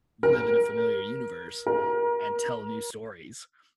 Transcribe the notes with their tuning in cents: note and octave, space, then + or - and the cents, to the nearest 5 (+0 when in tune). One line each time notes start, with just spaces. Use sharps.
A#4 +25
A#4 +30